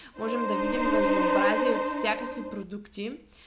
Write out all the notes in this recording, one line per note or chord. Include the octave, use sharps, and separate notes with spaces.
D4 D#4 C5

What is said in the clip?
можем да видим разнообразие от всякакви продукти.